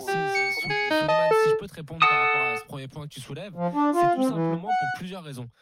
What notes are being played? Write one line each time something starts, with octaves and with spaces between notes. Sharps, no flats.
G4
C#7
G#4
D#4
D#5 A5
A4
A4 F#5 A5 D#6
F3
D4
F4
C4
E3
F#5